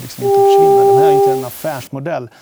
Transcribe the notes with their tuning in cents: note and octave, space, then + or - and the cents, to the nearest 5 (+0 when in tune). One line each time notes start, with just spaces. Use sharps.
G4 +15